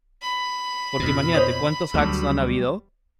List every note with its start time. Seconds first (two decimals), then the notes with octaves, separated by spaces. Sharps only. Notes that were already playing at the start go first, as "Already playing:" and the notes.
0.22 B5
1.00 F2 B2
1.34 C5 C#5 D#5
1.94 D2 F#3 G3 A3